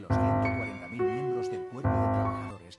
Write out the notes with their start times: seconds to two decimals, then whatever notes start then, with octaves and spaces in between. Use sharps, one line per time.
0.10 G#1
0.45 C#7
0.99 F#4
1.84 G#1
2.25 C#6